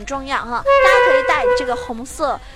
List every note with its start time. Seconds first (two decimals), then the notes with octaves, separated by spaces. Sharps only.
0.66 C#5
0.79 C5
0.93 B4
1.07 C5
1.42 B4